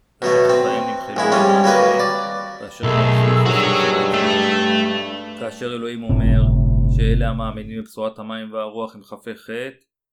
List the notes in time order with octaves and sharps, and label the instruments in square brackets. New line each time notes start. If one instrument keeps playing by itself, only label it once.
[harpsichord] B2 F#3 A3
C4
A#1 G#3 E4
G3 C4 C#4
F#3 A#3 B4 D#5
D5
[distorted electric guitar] B1 [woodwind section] D#3 G#4 E6 [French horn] A3
[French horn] G2 [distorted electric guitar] F#4 C#5
[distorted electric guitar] A3
[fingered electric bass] G1 A2 C3